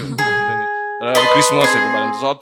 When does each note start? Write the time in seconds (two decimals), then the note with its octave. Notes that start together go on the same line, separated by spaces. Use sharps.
0.18 G#4
1.15 B4 D#5 A5 C6
1.61 C4 G#4